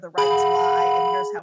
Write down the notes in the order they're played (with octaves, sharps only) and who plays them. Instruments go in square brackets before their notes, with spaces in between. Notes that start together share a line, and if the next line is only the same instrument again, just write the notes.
[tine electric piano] G#4 [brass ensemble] F5 F#5 [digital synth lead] B5